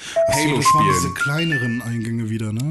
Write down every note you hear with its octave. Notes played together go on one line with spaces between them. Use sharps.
E5
A#5
C6
C#6
F6
F7
A6